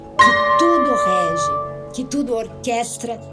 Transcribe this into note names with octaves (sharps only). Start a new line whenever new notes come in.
D5 C6 A#6